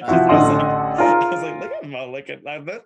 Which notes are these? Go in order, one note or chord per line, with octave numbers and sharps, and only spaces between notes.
F3 C4 E4 F#4
A1 D3 A4 D#5 F#5 C6
F4 G#4 A#4